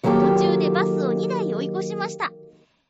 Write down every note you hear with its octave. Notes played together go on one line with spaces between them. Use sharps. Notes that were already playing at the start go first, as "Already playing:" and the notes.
D#3 F#3 A#3 F4 G4 A4